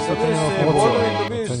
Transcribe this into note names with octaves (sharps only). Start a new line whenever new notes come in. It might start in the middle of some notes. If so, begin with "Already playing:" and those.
Already playing: A3 E4 A4 F#5 A5
E5 G#5
C#4 E4 G#4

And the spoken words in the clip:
se ocenjeno dobijaju se bodovi, ocene.